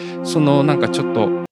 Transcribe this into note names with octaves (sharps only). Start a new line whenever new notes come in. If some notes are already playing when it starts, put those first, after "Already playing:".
Already playing: F3 C4
F4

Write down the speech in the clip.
そのなんかちょっと